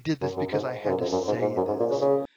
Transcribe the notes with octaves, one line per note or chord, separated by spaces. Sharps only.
F#2
F#2
G#2
G#2
F#2
F2
F#2
G#2
G#2
F#2
G#2
A#2
C#3
C#3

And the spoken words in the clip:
did this because I had to say this.